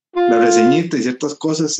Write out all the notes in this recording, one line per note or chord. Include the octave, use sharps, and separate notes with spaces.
F4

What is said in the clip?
la reseñita y ciertas cosas.